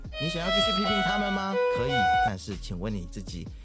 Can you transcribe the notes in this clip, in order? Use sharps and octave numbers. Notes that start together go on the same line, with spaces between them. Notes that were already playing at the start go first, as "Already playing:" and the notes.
D#5
E5
F#5
B4
F#5